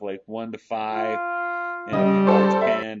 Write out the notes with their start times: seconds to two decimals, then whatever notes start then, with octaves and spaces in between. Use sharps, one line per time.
0.88 F4
1.92 C#3 G3 D#5
2.26 A4 C5 D5
2.61 E5